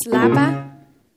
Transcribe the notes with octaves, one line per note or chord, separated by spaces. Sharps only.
B2
A#2
C#3